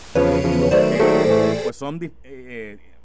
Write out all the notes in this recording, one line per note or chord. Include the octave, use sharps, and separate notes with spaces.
E2 C#3 F3 B4 C#5
E2 C#3 F3
D#3 F#3 A3 C5 D5
G#4
D#3 F#3 A3 G4 A4
A2 E3 A3